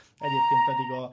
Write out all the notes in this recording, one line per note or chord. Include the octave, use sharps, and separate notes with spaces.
A#5